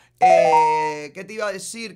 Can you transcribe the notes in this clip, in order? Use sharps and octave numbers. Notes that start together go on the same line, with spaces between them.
F#5
E5
D#5
G5
A#5